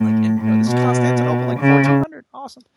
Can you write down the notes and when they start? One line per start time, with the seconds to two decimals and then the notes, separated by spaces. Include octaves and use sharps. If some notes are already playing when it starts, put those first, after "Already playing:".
Already playing: A2
0.41 A2
0.71 B2
1.60 C#3